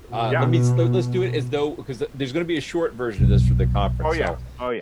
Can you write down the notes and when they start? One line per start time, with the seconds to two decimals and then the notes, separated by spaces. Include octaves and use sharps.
0.10 B2
3.18 F1 B1